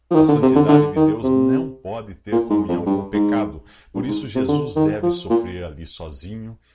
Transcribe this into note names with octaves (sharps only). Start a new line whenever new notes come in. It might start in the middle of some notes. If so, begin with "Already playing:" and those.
F3
D#3
D3
C3
D3
D3
D#3
C3
A#2
G#2
F2
G2
G#2
G2
G#2
C3
D3
D#3
F3
A#2